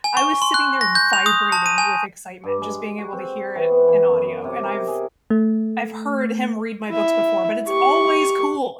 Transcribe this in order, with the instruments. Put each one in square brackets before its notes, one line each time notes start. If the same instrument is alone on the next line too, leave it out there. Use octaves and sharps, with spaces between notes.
[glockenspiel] G#5
C#6
C6
F#6
A#6
G6
F7
D#6
A5
D#7
G#5
[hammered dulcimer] G2
G#3
F#4
C4
E3
B3
E3
F#2
C3
A#4
G#4
[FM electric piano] A3
[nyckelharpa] E4 E5
G4 C#6